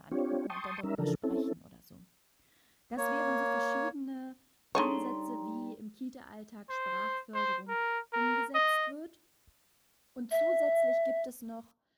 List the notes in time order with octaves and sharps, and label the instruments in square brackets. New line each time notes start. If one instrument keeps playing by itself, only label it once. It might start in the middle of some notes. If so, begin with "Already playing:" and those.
[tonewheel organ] C4 D4 F4 G4 C#5
G5 A5 C6 C#6 D#6
G3 C#4 D#4 A#4 E5
C#3 E3 F3 D4 A4 A#4
C4 C#4 E4 A4
[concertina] A#3 C#5
[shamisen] D3 G#4 C#5 [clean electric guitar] G3 D#4 C6
[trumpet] C5
C5
A#4
A#4
D#5
[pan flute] E5